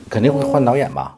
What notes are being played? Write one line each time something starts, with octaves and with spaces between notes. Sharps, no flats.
C#4